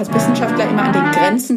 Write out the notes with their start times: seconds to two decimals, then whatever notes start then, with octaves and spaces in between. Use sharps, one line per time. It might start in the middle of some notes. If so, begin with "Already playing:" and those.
0.08 C3 D#3 F#3 A3 A#3 C#4
0.43 E3 A3 A#3 D4 F4
0.62 B3
0.78 D#3 F#3 A#3 C4
0.91 C#4
1.03 D4
1.14 D4